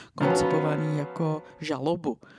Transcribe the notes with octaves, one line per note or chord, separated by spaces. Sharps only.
F3 F#3 B3 C#4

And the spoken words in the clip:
koncipovaný jako žalobu,